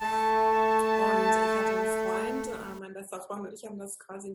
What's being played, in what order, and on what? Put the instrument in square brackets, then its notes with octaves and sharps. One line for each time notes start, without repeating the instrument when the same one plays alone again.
[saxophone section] A3 [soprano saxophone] A5